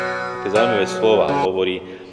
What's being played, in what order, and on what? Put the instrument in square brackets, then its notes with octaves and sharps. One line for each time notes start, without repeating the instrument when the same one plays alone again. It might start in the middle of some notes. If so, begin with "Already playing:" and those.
Already playing: [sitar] B2 [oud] F#3
[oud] F#3
[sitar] C#3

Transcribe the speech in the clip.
také zaujímavé slova. Hovorí,